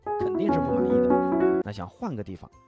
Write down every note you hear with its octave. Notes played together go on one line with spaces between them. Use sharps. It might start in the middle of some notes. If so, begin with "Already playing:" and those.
G#4
F#4
E4
E2 C#4
B3
F#3
B3
F#3 C#4
E4
F#4